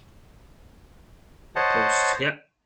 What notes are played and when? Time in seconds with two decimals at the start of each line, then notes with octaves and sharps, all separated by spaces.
1.56 C5 C#5 D#5 F#5 A5